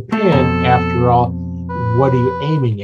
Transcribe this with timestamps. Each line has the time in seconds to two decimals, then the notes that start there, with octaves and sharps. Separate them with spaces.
0.12 A3 A4
0.32 F2 B2 A#5
1.70 B4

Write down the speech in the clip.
pin, after all, what are you aiming